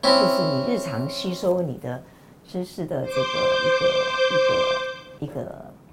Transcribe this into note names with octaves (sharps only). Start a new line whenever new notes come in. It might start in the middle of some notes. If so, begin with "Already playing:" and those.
C4 C#4 E4
C5 D6 G6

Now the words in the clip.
就是你日常吸收你的知识的这个一个一个一个。